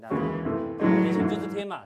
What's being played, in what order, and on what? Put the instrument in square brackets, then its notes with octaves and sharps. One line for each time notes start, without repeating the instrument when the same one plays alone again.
[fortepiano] D#2 C#3 G#3 C#4 F#4 [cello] E3
[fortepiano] C3 E3 A3
[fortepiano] A2 E3 G#3 D#4 [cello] F#3
[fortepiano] G#2 E3 A3